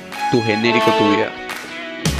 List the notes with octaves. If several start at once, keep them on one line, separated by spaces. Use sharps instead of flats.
G#5
A3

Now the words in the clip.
tu genérico, tu vida.